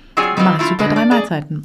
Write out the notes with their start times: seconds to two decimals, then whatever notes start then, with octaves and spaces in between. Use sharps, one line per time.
0.17 F#3 C4 F4 G#4 D5 G#5
0.37 D#3 G3 B3 C4 F4
0.59 A3 E4 F4
0.79 B2 D3 G#3 B3
0.96 D5
1.11 G#4 D5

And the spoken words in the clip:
mache ich super drei Mahlzeiten.